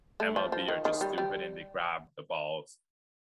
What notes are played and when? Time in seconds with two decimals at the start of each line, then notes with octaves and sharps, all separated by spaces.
0.20 A3
0.36 F3
0.52 F3
0.68 D#3
0.85 D#3
1.01 G3
1.18 G3